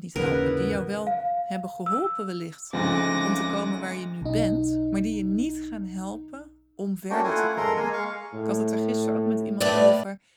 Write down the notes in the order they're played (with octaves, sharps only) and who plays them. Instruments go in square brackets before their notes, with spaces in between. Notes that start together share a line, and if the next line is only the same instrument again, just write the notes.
[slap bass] D#2 G#2 E3 [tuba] C#3 [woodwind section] B3 E4 B4 [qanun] A#4
[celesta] F5
E6
[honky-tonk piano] D2 G#2 [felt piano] C#3 [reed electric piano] F3 C4 [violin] D6 A#6
[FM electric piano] B1 D#4
[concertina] A#3 C#4 D4 F#4 G5
A3 E4 F4 F#5 G#5
G#3 A4 A#4 A#5 C6
G#3 A#3 G#5
G#3 F5 C#6
[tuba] A2
[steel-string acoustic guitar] A2 B4 D5